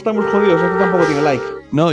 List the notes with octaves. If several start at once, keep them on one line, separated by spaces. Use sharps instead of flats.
G4 A4 A#4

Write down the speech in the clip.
estamos jodidos. Esto tampoco tiene like. no,